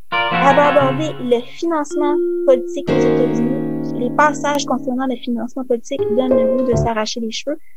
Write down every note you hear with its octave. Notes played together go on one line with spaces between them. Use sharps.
F4 A#4 D5
F3 A#3 C4 E4 F#4 A4
F2 C#3 C4 G#5 A#5
C4 C#4 F4 F#4 A4
C#3
F4
D#3 A#3 C#4 F#4 A#4 C5
G#4
C5
D2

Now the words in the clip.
Elle va aborder le financement politique aux États-Unis. Les passages concernant le financement politique donnent le goût de s'arracher les cheveux.